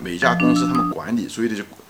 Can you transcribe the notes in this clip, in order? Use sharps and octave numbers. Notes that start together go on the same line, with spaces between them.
F3
D4
E6
D#6